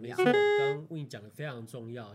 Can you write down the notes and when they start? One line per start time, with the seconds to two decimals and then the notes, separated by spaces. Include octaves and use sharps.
0.18 F#4
0.26 B3
0.33 G#4